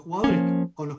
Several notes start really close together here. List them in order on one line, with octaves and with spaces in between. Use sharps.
C#4 A#3 F3